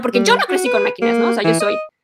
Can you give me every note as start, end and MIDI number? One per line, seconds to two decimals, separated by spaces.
0.13 0.36 55
0.49 0.63 66
0.66 0.90 71
1.02 1.34 58
1.44 1.60 52
1.60 1.82 75